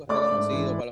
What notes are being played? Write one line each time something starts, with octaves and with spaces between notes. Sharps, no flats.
A3 D5 D6
G#2
E3